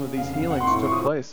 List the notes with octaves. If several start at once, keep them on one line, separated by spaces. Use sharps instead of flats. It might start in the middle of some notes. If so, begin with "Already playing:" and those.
Already playing: C#3
F1 F5
F5
F1
F#5
C6
A2 C#6
C#6
F3 D#6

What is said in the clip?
of these healings took place,